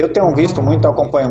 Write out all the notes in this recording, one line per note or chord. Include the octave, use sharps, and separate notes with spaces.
D3
B2
F#3
A2
A2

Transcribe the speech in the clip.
eu tenho visto muito, acompanho